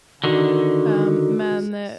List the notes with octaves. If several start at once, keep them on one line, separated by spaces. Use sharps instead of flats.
D3 D#3 F#4